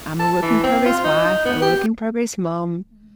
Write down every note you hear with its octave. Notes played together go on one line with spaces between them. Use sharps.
A5
E3
C4
F4
D#4
D#4
B3
G4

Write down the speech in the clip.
I'm a work in progress wife, a work in progress mom.